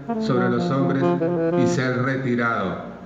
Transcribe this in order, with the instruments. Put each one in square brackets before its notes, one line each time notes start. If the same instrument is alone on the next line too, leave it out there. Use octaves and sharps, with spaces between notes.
[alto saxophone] A#3
A3
F#3
F3
F3
F3
E3
F3
E3
F3